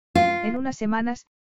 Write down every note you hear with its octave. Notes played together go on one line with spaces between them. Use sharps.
F4